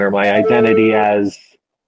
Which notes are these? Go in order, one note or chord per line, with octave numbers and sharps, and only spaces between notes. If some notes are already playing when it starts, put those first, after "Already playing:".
F5
E5
A4